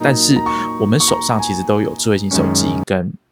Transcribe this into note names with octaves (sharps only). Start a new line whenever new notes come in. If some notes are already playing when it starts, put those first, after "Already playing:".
Already playing: A#2 F#3 A#3 D#4 A#5
A#5
C#6
C#6
A#5
G#5
F#2 D#3 G#3 C#4